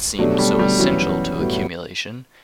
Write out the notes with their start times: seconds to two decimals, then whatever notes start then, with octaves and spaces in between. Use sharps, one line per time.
0.19 B2 F#3 A3 D4 G4
0.39 G3
0.59 G3
0.79 F#2 E3 F#3 B3
1.39 A2 G3 B3 F#4